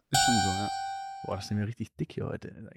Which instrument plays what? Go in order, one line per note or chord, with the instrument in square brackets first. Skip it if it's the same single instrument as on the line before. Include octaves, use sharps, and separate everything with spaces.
[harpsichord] F#5 G5